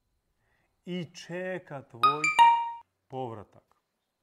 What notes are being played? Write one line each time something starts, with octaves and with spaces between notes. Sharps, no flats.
D#6
D7
A#5